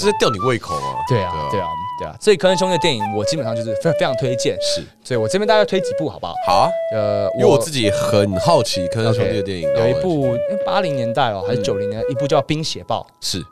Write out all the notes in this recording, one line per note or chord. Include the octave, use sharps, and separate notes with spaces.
B5
A5
E6
D6
C#6
B5
A5
B5
A5
A5
G5
C#5
C#5
E5
D5
C#5
D5
E5
C#5
D5
C#5
B4
C#5
B4
C#5
F#5
E5
D5
E5
D5
E5
D5
C#5
B4
C#5
C#5
D5
C#5
B4
C#5
B4
B4
C#5
C#5